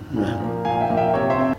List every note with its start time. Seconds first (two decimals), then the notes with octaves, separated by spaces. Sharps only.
0.16 A#2
0.40 F3 A#3
0.65 A#2 F5 G#5
0.81 E5 G5
0.90 F3 A#3
0.97 E5 G5
1.14 C3 C#5
1.30 C5 E5
1.38 C4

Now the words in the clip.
نعم.